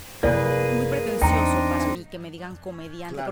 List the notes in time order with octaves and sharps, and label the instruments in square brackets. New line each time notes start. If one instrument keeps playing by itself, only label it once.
[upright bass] F1 F#2 [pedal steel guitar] A#3 G#4 B4 [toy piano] E4 D5
[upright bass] E2 [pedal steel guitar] C4 D4 D#4 [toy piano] G5 A#5